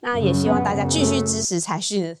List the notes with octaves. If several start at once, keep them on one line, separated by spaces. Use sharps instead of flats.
F#2 C#3
B3
F#2 C#3
A3